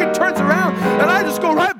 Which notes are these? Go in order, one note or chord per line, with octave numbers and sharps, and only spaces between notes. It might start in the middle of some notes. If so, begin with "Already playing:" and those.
Already playing: D#3 G3 A#3 D#4 F#4
G#2 F#3
D#3 G#3 B3